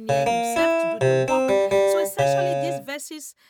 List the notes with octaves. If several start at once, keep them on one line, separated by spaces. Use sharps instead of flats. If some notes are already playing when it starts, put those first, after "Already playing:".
C#3
A#3
E4
C3
C4
G3
G3
C#3